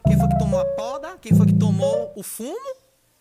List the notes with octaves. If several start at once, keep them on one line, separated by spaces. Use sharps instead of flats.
D2 C#3 E3 G3 E5
F5
F5
E5
C#5
A2 E3 G3
C#5
D5